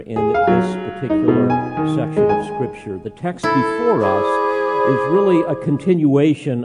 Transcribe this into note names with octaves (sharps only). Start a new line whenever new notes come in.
G#4
F5
F#3
D#4
B2
G#5
D#3
G#3
G#5
E4 A4
G#4 C5 D5 B5 D6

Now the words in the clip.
in this particular section of Scripture. The text before us is really a continuation